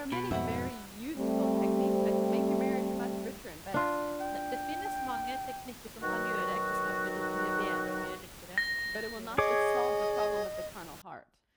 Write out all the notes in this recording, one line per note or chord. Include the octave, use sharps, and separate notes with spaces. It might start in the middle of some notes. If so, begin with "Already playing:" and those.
B2 B5
F2 G#2 E5 F#5 B5
G3 A3 C4
D4 F4
G5
B2 D#3 F#3 D#4 F#4
A#6
G#4 C#5 D#5 D6